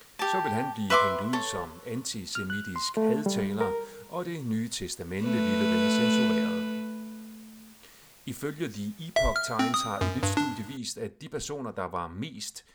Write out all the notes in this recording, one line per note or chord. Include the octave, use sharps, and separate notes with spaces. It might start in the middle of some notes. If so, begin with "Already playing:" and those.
G4 A5
B4 E5 C6 D6
A4 C#5
F6
F#6
C6
A3
G3
A#4
A3 B4
E5
F6
C4
D#6
F#2
G2
D4